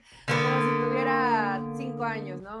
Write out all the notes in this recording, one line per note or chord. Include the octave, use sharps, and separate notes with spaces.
D3 A#3 B3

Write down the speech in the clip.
como si tuviera cinco años, ¿no?